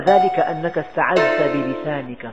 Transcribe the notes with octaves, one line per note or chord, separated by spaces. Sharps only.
F#5
D#4 F4 A4 C5 D5 E5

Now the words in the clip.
ذلك أنك استعذت بلسانك